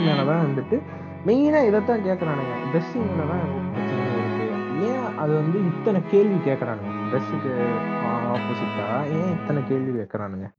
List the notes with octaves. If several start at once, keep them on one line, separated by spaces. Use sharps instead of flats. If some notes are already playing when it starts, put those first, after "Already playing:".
Already playing: E3 G#3 D#4 F#4
F#2 C#3 E3
F#2 E3 B3
E3 B3 F#4
F#2 C#3 F#3
A2 G#3 C#4 F#4
A2 G#3 B3 F#4
C#3 G#3 D#4 F#4
E3 A3 E4 G#4
A2 G#3 D#4
E3 G#3 B3
A2 G#3 B3 E4
A2 G#3 B3